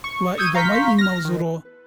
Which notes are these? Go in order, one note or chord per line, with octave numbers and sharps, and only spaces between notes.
C#6
C#6 D#6 E6 G6 G#6 D#7
F5 A#5 C6 C#6 G6 B6
F6 A#6
D#3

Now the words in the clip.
ва идомаи ин мавзӯъро